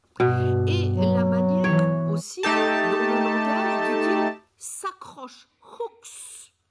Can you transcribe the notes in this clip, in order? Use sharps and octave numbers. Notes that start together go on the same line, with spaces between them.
G2 B2
F#3
E3 C#5
A3 D#4 G4 A5